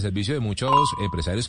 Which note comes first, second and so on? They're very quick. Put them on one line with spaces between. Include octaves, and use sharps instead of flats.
C6 B5 D6